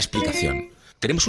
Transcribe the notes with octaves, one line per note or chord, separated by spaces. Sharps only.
B4
D#4
D4
F4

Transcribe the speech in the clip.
explicación. Tenemos